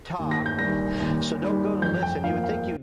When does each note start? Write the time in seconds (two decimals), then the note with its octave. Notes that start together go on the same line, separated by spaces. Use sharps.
0.19 D#2
0.31 A#6
0.46 G6
0.59 D#3 G3 A#6
1.00 D#2
1.42 D#3 G3
1.82 F2 G6
2.03 G5
2.24 F3 A#3 F5
2.44 F5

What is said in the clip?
top. So don't go to listen. You would think you'd